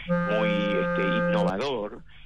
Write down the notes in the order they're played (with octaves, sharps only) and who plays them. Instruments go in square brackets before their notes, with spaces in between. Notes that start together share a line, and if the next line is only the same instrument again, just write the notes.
[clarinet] F3